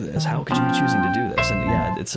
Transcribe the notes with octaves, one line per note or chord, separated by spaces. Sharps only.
D#3
F3 B3 C#4 G5
A#1 C5 E5
A5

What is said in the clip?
this. How could you be choosing to do this? And yeah mm-hmm. it's